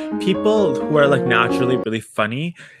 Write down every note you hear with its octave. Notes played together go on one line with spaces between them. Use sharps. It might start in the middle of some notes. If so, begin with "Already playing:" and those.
Already playing: D#4
G#3
C#5
A#4
A#3
F3
F#4
C#4